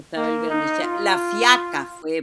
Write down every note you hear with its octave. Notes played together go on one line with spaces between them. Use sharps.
A#3
D#4
F4